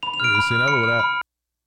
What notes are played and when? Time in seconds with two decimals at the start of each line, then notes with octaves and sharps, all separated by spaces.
0.03 B5 F7
0.14 F7
0.20 F6 D7
0.35 B5
0.51 F6
0.68 B5 C#7
0.83 F6
0.99 B5